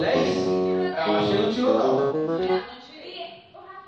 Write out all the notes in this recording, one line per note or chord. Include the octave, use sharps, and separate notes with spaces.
E2
F#2
F#2
F#2
G#2
A2
C3
C#3
D#3
E3
F#3
F#3